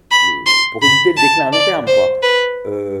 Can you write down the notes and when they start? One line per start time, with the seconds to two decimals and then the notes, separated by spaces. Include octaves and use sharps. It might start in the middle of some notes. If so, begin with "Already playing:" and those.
0.11 B5
0.46 C6
0.82 B5
1.17 A5
1.53 D5
1.87 C5
2.23 B4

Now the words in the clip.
le, pour éviter le déclin à long terme, quoi.